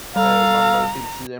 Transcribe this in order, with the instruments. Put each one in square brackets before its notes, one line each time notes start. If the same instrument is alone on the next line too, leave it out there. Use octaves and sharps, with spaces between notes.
[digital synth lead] G3 [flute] A4 [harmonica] F5 [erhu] A#5